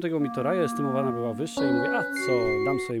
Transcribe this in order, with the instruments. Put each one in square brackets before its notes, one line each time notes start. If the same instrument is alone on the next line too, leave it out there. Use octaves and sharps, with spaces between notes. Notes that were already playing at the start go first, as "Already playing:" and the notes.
[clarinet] A#3
[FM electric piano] C#4 [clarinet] B4
[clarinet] F#4 [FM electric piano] C7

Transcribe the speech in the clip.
tego Mitoraja, estymowana była wyższa i mówię, a co, dam sobie